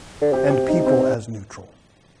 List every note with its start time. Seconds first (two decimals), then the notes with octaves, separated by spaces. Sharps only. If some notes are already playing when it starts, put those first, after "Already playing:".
0.21 D3
0.32 C3 G4
0.50 G4
0.68 D#4
0.86 C4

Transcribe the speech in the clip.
and people as neutral.